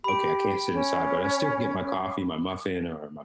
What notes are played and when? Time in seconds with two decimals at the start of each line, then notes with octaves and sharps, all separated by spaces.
0.04 G4 B5 D7
0.73 C#4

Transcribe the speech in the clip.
Okay, I can't sit inside, but I still get my coffee, my muffin, or my